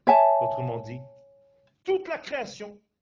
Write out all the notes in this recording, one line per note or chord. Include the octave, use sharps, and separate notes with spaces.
C#5 E5 G#5 A5